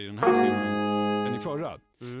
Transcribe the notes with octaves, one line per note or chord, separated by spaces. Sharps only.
G#2 A#3 F#4 G#4